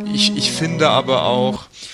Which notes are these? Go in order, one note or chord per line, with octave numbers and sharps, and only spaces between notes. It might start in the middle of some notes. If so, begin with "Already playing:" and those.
Already playing: G#3
B2 F#3 B5
B5
B2 G#3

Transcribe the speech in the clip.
Ich, ich finde aber auch,